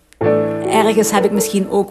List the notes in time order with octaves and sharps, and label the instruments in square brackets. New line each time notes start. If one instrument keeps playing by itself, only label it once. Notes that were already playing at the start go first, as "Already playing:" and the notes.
[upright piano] A2 E3 A3 D4 [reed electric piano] A4
[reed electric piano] F#4
G4
G#4
A4
B4
A#4
A#4
A4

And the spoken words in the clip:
ergens heb ik misschien ook